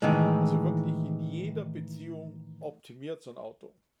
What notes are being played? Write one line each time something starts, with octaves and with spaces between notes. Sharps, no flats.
A2 D#3 E3 G#3